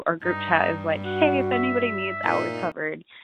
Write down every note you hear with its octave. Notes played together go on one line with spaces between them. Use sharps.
G2 D#4
F#4 F#5
E5
A#2 A#3 D#4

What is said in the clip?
Our group chat is like, hey, if anybody needs hours covered,